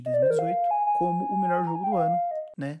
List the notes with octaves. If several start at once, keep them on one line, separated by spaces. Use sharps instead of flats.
D#5
D5
C5
A#4
F5
G#5
G#5
A#5
G#5
G5
F5
D#5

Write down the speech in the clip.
2018, como o melhor jogo do ano, né?